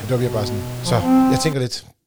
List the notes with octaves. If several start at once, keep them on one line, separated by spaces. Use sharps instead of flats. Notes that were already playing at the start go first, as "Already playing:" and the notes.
B2
F3
C4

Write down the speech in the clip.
Men det bliver bare sådan. Så jeg tænker lidt,